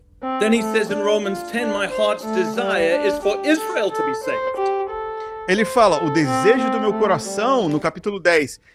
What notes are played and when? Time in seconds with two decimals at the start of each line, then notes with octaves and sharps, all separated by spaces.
0.23 C4
0.56 A3
0.90 D4
1.24 F4
1.57 D4
1.90 C5
2.24 A3
2.57 G3
2.91 D4
3.23 G4
3.57 A4
3.90 A4
4.24 C5
4.57 G4
4.90 A4
5.57 C5
5.91 A4
6.25 C4
6.58 C4
6.91 A3
7.25 G3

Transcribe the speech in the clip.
Then he says in Romans 10, My heart's desire is for Israel to be saved. Ele fala: "O desejo do meu coração", no capítulo 10,